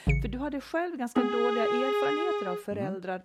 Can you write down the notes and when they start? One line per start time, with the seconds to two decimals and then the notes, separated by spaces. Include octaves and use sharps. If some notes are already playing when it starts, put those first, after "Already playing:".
0.07 A1 C#3 C#7
1.16 B3 C4 G#4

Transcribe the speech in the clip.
För du hade själv ganska dåliga erfarenheter av föräldrar mm.